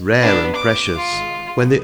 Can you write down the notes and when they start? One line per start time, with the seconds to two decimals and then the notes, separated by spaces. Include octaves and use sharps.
0.20 B3 D4
0.55 D6
0.96 F4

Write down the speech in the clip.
rare and precious, when the